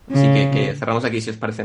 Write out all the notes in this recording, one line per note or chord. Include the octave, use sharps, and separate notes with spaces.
C#3